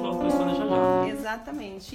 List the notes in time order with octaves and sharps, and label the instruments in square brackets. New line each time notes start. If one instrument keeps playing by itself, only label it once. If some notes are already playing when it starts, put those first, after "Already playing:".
Already playing: [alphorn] F3 [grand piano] B3
[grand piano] D4
C#4
[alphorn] F#3